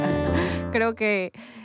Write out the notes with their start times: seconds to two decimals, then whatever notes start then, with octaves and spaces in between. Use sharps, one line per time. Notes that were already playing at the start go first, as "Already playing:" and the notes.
Already playing: D3 D4
0.10 E1
0.27 F2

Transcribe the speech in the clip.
Creo que